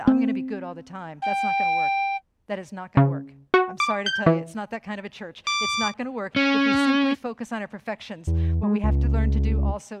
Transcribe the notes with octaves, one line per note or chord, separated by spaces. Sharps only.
C4
G5
C#3
F#4
D6
G6
E3
D6
C#4
E2
G#3
C#2